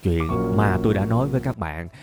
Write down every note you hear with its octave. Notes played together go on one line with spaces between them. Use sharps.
D6
A#1 A#2 F#3 A#3 C#4 C#6